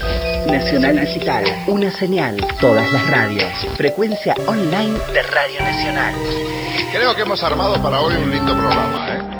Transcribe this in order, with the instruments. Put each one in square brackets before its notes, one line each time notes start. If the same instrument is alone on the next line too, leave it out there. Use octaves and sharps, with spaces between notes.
[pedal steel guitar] F3 D#6 G6 [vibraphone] B4 E5
[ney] C#4 [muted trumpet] E5
[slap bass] C#3 [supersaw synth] C#5 D5 E5
[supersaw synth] C#6
[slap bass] F#1 A2 [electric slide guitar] D#4 G5 [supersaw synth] A#5 B5
[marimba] E2 B2 A#4
[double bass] C2 C4
G1 C#3
[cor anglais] A4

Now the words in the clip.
Nacional Digital. Una señal. Todas las radios. Frecuencia online de Radio Nacional. Creo que hemos armado para hoy un lindo programa, ¿eh?